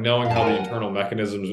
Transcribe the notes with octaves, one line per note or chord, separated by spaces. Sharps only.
F5
A5
G#5
A#4
F#5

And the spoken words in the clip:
knowing how the internal mechanisms